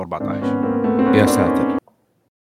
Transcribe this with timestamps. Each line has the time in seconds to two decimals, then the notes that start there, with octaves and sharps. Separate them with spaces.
0.20 G#2 D#3 C4 D4
0.41 B3 C#4
0.63 A#3 C4
0.84 A3 B3
0.99 C4
1.05 B3 C#4
1.26 C4 D4
1.47 C#4 D#4